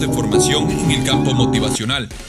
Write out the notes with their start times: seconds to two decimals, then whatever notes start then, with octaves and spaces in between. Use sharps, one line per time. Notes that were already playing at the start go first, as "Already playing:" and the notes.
Already playing: D2 C3
0.08 D#3
0.33 D2 F#4
0.60 D2
0.86 C3
1.12 D2
1.39 C3